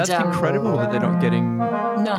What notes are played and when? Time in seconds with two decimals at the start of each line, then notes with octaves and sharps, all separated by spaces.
0.17 F3
0.41 C#3
0.65 A#2
0.77 G#3
0.89 G#3
1.01 F3
1.60 A#3
1.72 G#3
1.83 A#3
1.95 G#3